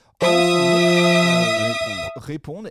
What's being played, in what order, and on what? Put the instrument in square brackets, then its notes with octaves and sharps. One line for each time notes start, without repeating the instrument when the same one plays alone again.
[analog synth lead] F3 [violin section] E5 D#6